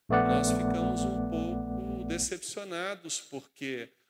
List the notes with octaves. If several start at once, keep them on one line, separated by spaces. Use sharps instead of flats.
A#1 A3 B3 D5 F#5